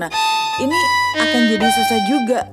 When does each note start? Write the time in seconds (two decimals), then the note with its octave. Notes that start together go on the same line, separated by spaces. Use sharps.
0.12 A5 D#6
0.71 B5
1.16 D#4
1.62 G5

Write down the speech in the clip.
Nah, ini akan jadi susah juga